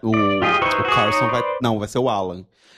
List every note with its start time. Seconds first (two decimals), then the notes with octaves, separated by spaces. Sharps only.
0.14 D5
0.42 F4 G4 G#4 D#5
0.62 D#4 E4 B4 C5 C#6
0.85 F#4 G#4
1.04 D#4 C#5
1.29 B4 C5 D5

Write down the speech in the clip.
o, o Carson vai. Não, vai ser o Alan.